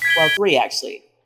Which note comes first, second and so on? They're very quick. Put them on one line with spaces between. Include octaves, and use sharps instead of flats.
B6 G#6 D7 G7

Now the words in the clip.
Well, three actually,